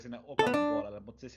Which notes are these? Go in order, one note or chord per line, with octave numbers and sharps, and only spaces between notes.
A4
B3
D4